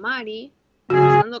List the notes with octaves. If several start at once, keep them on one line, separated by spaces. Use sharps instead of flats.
C#3 F#4 G#4